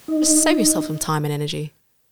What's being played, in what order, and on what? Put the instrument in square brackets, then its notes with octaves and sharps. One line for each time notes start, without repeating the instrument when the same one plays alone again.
[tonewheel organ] D#4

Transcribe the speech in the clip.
just save yourself some time and energy.